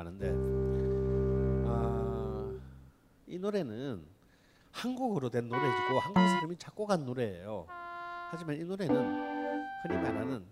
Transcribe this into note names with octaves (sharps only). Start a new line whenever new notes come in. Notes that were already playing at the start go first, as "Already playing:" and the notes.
C2 G4
F#4 B5
F#3 F4 B5
F4
B3 D4 G5
F2 E4